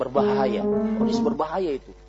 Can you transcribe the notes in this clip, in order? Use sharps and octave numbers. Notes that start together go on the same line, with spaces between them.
G#3
G#3
A3
A#3
A#3